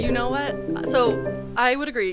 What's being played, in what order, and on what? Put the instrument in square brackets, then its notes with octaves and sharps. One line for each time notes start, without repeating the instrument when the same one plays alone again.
[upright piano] D5
C3 C5
C3
G3 D5
E3
C3 C5
C3 C5
G3 D5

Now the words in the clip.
you know what? So I would agree.